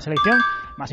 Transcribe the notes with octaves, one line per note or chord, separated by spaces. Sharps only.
D6
G#6
G6
D6